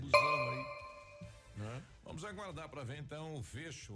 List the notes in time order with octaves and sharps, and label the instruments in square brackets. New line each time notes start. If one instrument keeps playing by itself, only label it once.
[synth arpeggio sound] D5 C6 D#7